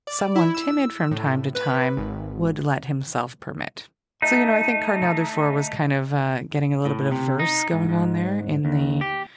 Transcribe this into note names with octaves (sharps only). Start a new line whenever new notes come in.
D5
E4
E6
A2
B4
G#1
A3 D#4
A2
C3
D#4
G#2
G#2
D#2
G4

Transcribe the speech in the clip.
someone timid from time to time would let himself permit. So, you know, I think Cardinal Dufour was kind of uh, getting a little bit of verse going on there in the